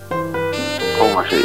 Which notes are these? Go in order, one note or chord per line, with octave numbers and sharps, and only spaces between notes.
E3 C5
E3 B4
C4
F3 A#4
A#4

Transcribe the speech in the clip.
¿Cómo así?